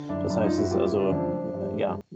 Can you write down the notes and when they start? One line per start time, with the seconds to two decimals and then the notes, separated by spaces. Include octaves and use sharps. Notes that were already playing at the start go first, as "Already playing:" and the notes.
Already playing: D3
0.09 F#2 D4 E4
0.30 F#2 D4 E4
0.44 D#4 F4
0.50 F#2
0.58 E4 F#4
0.71 A#3 F4 G4
0.85 E4 F#4
0.92 C#3
0.99 D4 E4
1.12 F2
1.33 F2
1.54 G2
1.74 G#3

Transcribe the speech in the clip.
Das heißt, es ist also ja